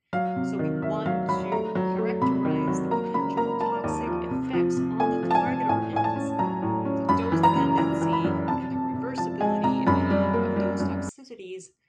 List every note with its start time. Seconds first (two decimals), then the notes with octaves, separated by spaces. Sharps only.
0.13 F#3 F5
0.36 C3
0.59 D#3
0.82 D#3 E5
1.06 F#3 F5
1.29 F#3 B5
1.52 A3 A#5
1.75 F#3
1.98 A3
2.21 C3 B5
2.45 D#3
2.68 F#3
2.91 A#3 A#5
3.14 C#3 B5
3.37 A#3 A#5
3.60 A#3 A5
3.84 D#2
4.07 F3
4.30 C3
4.53 F3
4.76 C3
5.00 A3 G#5
5.23 F3
5.31 A5
5.35 G#5
5.46 C3
5.69 A2 G#5
5.93 A2 G#5
6.04 A5
6.16 C#4
6.39 F#3 A#5
6.62 A2
6.85 C#4
7.09 F#2 B5
7.32 E3
7.43 A#5
7.55 C#3
7.78 E3 A#5
8.01 E3
8.13 B5
8.24 F#2
8.48 C3 A5
8.71 C3
8.94 C3
9.18 F3 A5
9.40 G#3 G#5
9.63 C3 A#5
9.87 F#2 B5
10.10 G3
10.33 A#3
10.56 G3
10.80 F#2